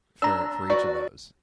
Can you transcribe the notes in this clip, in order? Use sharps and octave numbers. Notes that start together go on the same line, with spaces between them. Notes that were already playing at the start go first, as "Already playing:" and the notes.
D4 A#5 E6
F#4 B4 D5